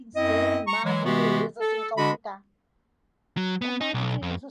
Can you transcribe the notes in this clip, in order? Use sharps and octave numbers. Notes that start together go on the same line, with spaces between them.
F#2 C4 E4 D#5
A#5 C#6
E3 F#3 G#3
C3 E3 G#3 B3 F#4 G4
A4
D3 G#3 D4 F#4 D#5 B5
F#3
B3
D#4
B1
F2